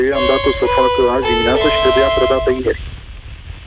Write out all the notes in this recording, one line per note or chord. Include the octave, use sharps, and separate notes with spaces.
C#5 C6
B4
A4
E5 C6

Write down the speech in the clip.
eu i-am dat-o să o facă azi dimineață și trebuia predată ieri.